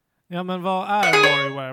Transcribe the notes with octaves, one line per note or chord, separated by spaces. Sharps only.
F#5
G#4
C#5